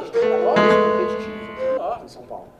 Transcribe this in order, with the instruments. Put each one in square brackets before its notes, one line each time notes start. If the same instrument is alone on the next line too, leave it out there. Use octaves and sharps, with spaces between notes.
[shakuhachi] A#4
[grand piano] A3 [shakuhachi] B4
[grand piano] G#3
A3
G#3
[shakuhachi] C5